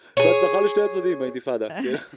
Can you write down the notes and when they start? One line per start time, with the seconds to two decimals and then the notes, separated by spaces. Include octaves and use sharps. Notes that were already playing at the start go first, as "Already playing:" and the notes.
0.17 G#4 C#5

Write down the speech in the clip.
בהצלחה לשני הצדדים באינתיפאדה.